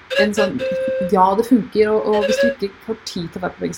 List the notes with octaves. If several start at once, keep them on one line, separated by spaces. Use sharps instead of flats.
C5
C#5
C#5
C5
D#5
C#5
C5
C#5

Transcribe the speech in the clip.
en sånn Ja, det funker, og, og hvis du ikke har tid til å være på begge